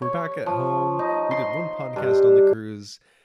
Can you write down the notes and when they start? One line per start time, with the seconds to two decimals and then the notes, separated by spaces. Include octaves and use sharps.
0.02 C#5
0.46 F3
0.99 D#4
1.31 C6
1.96 G2